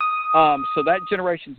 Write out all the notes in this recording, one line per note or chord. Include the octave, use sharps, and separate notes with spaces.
D#6